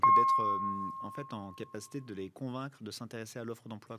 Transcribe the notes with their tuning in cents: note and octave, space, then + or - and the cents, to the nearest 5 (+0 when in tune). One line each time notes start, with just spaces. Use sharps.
C6 +45